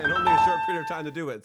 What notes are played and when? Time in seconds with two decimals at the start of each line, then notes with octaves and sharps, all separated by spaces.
0.05 G6
0.16 E6
0.27 A5
0.38 A5